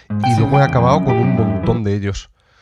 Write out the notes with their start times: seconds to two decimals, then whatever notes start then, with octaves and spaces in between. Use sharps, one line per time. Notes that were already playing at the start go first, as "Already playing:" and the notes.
0.10 G#2
0.24 G5
0.37 C#3
0.54 G5
0.66 E2
0.79 F2
0.90 F#2
1.09 G4
1.23 F#2
1.37 F#2
1.50 F#2
1.63 E3